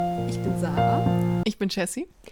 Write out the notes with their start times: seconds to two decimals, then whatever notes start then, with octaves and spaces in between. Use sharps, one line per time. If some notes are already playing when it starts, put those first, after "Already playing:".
Already playing: F3 F5
0.18 A#2
0.48 F3
0.77 A#2 F5
1.06 F3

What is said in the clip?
Ich bin Sarah. Ich bin Jessie.